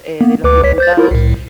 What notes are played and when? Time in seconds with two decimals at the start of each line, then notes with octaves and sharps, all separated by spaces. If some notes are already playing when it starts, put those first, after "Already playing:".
0.21 A#3 B3
0.44 D2 B4 D6
0.63 C#2 C#5 B6
0.78 C5 G6 A6
0.97 E4 F4 A#4
1.11 C2 A2